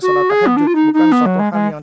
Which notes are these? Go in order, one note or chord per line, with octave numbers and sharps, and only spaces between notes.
F#4
G#4
B3
D4
F4
D#4
D#4
B3
F#3
G#3
G#3